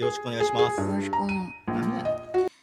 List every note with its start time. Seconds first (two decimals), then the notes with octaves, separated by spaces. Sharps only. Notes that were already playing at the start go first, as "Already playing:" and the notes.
0.02 G#4
0.40 G#4
0.59 G#4
0.78 G2
1.13 A#5
1.29 D#7
1.68 A#1
2.05 D#5
2.34 F#4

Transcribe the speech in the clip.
よろしくお願いします。よろしく。何やねん。